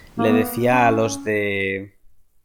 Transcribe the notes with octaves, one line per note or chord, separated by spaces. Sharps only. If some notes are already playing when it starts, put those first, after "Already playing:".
A#3
B3
C#4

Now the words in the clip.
le decía a los de...